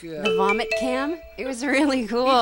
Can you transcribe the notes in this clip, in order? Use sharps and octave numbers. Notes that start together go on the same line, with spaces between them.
A4 E7
D7
E5 E7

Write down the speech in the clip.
The Uh, vomit cam. It was really cool.